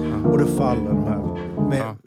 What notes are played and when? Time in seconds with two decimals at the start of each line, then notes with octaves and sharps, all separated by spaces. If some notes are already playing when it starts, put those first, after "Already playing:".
Already playing: D#2
0.24 D3 F3 A#3
0.57 D2
0.90 D3 G#3
1.23 F2
1.57 D3 G#3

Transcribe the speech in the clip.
Ja. Och då faller de här, med, ja.